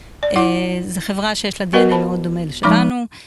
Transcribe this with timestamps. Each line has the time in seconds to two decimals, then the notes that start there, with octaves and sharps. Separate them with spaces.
0.23 D5
0.36 E4 F#5 D6
1.73 B3 F#4 A#4 B4 D#5 F#5
1.90 C5 A5 B5
2.63 F3 G#3 D#4 B5 D6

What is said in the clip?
Uh, זו חברה שיש לה DNA מאוד דומה לשלנו,